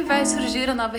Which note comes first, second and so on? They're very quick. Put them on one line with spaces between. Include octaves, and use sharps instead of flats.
F4 D#4 C4 A3